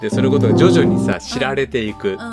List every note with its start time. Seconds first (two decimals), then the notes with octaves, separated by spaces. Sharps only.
0.12 C2 A2
0.37 A2
0.49 C3 F3 B3
0.61 B2
0.84 C2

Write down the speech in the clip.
でそのことが徐々にさ知られていく、うん。